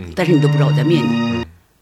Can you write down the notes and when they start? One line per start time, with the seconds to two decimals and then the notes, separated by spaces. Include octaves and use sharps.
0.16 D3 A#5
0.81 A#2 A#5 D#6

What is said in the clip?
但是你都不知道我在面你。嗯，